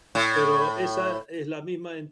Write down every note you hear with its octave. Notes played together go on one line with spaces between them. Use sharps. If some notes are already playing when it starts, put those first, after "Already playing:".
A2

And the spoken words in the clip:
Pero esa es la misma